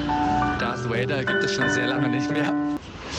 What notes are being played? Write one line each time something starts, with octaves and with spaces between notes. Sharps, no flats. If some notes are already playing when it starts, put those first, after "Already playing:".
Already playing: D3
F#5 A5
E1 F#5 A5
D6 F#6
E1 E6 G6
G3
G3 F#6 A6
D3 F#6 A6
D3
D3